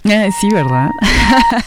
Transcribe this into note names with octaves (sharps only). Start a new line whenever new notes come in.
A#5
A#5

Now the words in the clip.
Ah, sí, ¿verdad?